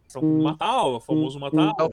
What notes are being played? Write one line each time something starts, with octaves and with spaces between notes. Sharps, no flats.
D#3
D#3
D#3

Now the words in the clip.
Estavam querendo matar a aula, o famoso matar a É aula.